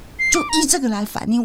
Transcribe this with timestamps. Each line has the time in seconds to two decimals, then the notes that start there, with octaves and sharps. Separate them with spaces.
0.19 C7
0.34 D6
0.49 A#5